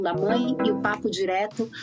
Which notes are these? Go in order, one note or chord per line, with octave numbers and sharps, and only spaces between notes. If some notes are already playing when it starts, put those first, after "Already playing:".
D#3
G3 C4 E4 B4
D#3
G3 C4 E4 B4